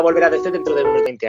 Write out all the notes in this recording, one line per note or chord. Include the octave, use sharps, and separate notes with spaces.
F#4
F#4
B4
A4